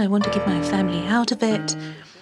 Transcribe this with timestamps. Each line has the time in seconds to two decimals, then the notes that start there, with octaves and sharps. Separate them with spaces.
0.21 E1 D5
0.48 D4
1.51 D#3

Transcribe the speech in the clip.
I want to keep my family out of it.